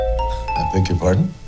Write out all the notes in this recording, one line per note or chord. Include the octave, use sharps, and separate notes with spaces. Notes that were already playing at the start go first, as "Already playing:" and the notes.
Already playing: C5 D#5 F#5
A#5
A5
G#5
A5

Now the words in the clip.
I beg your pardon?